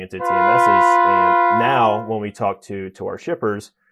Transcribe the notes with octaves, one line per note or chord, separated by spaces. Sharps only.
F4 B4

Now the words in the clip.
into TMSs and now when we talk to to our shippers